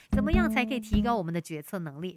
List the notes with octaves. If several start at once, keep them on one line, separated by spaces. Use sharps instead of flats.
G#3
A3
G#3